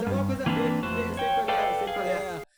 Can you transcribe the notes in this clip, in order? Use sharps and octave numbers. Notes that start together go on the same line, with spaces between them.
G2
E3 A#3 C4 D4 B4
F2 A3 F#4 B4 C5
C#5 G5
A4 B4 D5 F5 G5
G#4 F5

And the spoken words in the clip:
Mas é alguma coisa verde, eu sei qual é, eu sei qual é. é.